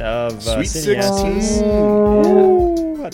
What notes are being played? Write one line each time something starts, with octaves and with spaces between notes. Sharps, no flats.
G3
G#3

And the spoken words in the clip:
of uh, Sweet Cineasses. 16. Yeah. Woo!